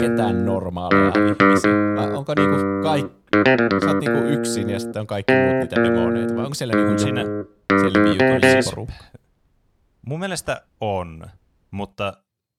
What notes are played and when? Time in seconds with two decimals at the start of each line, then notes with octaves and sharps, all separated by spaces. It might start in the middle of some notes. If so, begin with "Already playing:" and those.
Already playing: A#2
0.91 G2
1.15 G#2
1.40 G2
1.64 G#2
2.37 G2
3.33 G#2
3.46 C3
3.58 A#2
3.71 G2
3.82 G2
4.06 A#2
5.29 C3
5.76 A#2
6.73 G#2
7.70 G2
7.95 G#2
8.20 C3
8.43 C3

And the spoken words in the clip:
niin. ketään normaaleja ihmisiä? Vai onko niinku kaikki, sä oot niinku yksin ja sitten on kaikki muut niitä demoneita? Vai onko siellä niinku On joku siinä- selviytyjien on siis- porukka? Mun mielestä on, mutta